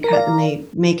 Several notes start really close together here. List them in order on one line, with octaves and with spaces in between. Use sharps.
A#4 A#5 D5 F5